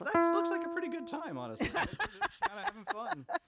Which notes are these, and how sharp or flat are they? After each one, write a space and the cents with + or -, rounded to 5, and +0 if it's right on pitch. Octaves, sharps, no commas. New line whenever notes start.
E4 +40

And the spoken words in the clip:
that looks like a pretty good time, honestly. They're just kind of having fun.